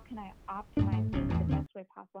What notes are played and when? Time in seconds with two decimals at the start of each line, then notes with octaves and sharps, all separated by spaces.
0.77 F#2 A2 D4
0.92 G#2 A3
1.12 D1 B1 C3 C#4
1.30 E2 A2 E3
1.49 D#2 D3 C4